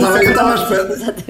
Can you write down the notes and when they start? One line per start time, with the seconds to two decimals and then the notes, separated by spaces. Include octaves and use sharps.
0.09 F#6
0.15 G#6
0.22 C#7
0.28 A6
0.35 E6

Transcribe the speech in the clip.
Eu estava à espera,